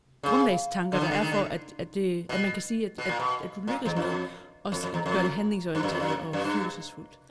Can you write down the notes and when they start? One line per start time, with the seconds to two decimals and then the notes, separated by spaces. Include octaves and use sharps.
0.23 C#3
0.92 D3
1.02 D#3
1.11 D3
1.21 D#3
1.32 D3
2.29 B2
2.98 B2
3.09 A#2
3.20 B2
3.67 A#2
3.85 E2
3.96 F#2
4.02 F2
4.72 F2
4.83 F2
4.94 E2
5.06 F2
5.75 G2
5.83 F#2
5.92 F2
6.00 F#2
6.33 F#2
6.44 G2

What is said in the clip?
grundlagstanker, der er for, at, at, det, at man kan sige, at, at, at du lykkes med og gøre det handlingsorienteret og følelsesfuldt?